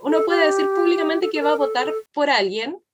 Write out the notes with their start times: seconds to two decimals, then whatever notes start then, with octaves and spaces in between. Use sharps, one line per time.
0.10 A4
0.29 G4
1.22 A4
1.34 A4
1.40 A#4
1.59 A4
1.78 A4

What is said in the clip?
Uno puede decir públicamente que va a votar por alguien,